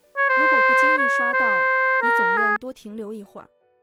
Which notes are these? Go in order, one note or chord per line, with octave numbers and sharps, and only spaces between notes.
C#5
C5
C#5
C5
A#4
G#4